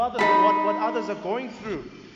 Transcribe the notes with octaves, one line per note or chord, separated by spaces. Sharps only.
D#4 A4 B5